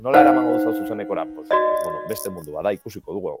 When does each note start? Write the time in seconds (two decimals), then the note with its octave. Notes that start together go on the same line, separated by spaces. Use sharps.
0.14 D#4 B4 C5 F5 F#5
1.51 F#4 D5 D#5